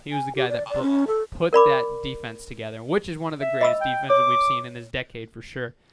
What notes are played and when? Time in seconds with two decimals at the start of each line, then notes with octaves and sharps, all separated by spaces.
0.12 G#5
0.35 G4
0.49 D5
0.70 D5
0.82 C#4
1.07 A4
1.53 A#4 D5 B5 D6
3.42 E5
3.61 D#5 B5 E6
3.81 G5
4.10 C#5 D6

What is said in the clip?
He was the guy that bro- oh. put that defense together, which is one of the greatest defenses we've seen in this decade for sure.